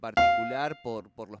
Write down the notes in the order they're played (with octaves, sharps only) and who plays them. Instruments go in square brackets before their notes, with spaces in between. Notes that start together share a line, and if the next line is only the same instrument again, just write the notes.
[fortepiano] F5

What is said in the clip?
particular por, por los